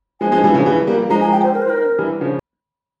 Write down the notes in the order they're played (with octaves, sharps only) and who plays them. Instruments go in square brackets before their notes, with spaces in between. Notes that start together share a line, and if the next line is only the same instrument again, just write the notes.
[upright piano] F3 G#3 [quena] G#5
[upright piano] F3 G#3
E3 G3
C#3 F3
E3 G3
G3 A#3
[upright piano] F3 G#3 [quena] A#5
[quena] G#5
G5
C5
A#4
C5
A#4
[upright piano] E3 G3
C#3 F3